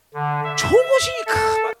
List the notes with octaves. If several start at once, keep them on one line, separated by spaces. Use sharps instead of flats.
D3
E5
E5
A4